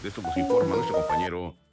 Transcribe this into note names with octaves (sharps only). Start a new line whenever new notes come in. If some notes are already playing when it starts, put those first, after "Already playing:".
F#5
C#4
B4
E3
A#4
D#5
A5